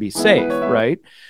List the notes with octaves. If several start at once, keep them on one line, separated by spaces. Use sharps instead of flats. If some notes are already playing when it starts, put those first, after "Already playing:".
E3 G#3 B3 E4
B4
C#5
G#3 B3 E4 E5